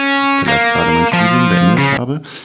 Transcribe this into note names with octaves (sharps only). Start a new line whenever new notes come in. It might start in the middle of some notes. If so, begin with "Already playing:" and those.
Already playing: C#4
A#3
F3
C#3